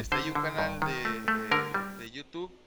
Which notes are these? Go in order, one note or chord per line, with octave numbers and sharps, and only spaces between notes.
D3 C5
D3
G2
D#3
A3
A3
D3 A#4
G3